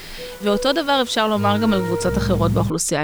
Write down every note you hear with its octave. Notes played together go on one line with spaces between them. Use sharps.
B4
G#2 A#4
C2 A2